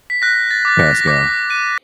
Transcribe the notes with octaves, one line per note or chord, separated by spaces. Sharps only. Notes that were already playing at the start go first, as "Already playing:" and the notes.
B6
F#6 A#6
A6
D6 A6
A#6
A#6
D6 B6
F#6 D#7